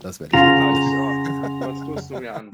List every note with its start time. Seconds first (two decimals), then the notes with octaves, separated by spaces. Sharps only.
0.33 F2 C#3 F4 F#5 A#5 C6